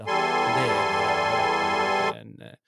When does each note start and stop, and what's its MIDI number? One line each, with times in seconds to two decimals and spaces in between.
0.07 2.09 40
0.07 2.09 55
0.07 2.09 69
0.07 2.09 80
0.07 2.09 84